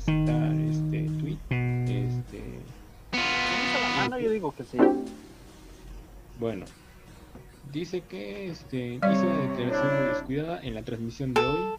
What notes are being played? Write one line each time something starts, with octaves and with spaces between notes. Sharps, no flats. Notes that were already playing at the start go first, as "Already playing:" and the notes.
D#3
B2
B3 F4
A3 C4 D4 E4 F#4 G4
C3 G3 C#5 D5
D4 E4 C#5
A4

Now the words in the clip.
citar este tweet, este si lo tienes a la mano yo digo que sí bueno, dice que este, hizo una declaración muy descuidada en la transmisión de hoy